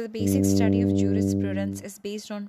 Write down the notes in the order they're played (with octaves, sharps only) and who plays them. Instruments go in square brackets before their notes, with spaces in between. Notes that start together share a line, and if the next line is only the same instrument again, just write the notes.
[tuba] G2